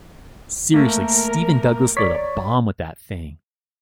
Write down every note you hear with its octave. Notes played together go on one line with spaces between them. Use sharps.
A3 A#3 A#4
C#5 D5 B6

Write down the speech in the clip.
Seriously, Stephen Douglas lit a bomb with that thing.